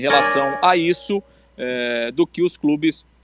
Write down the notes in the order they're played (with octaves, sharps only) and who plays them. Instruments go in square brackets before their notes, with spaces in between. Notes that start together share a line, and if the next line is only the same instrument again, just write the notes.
[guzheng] A#4 C#5 D5 G#5